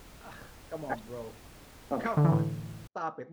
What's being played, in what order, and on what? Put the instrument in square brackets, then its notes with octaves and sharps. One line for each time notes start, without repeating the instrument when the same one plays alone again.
[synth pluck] D3
E3
A2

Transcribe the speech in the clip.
Ah, come on, bro. Come on. Stop it.